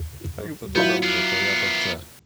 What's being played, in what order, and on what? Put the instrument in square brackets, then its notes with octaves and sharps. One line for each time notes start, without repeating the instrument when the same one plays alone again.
[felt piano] F#3 E4 F4 [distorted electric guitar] B3 [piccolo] G6
[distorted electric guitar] B3 A#4 [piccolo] C7